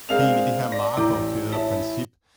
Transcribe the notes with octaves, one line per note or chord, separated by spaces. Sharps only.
G#3 C4 D4 A#4 F5 F7
D5 A#6
A1 E4 A4 A#5
E4 C#5 A5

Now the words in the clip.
det er egentlig det her Markov-kæder-princip,